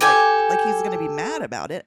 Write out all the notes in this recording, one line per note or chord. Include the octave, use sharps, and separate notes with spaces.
G4 A4 G#5